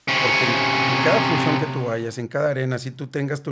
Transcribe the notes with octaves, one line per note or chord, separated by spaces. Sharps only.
C3 C#4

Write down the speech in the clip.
porque en, en cada función que tú vayas, en cada arena, si tú tengas tu